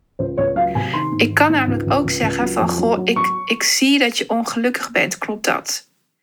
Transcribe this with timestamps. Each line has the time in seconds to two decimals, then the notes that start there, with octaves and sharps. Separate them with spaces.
0.19 C#2 C5
0.38 C#2 C#5
0.56 F#3 F5
0.75 C3 G#5
0.93 D#3 C6
1.12 G#2
1.30 D#3
1.49 G#2
1.67 C#2
1.87 C#2
2.05 C#2
2.23 C#2
2.41 F#3
2.60 F2
2.79 F#3
2.97 F#3
3.16 F#3 C#6